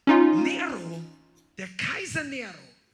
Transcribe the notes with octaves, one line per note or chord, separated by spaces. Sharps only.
C#4 D#4 F4